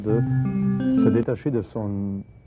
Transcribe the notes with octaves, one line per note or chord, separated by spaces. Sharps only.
C3
C3
G3
C3
C4
A3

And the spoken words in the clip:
de se détacher de son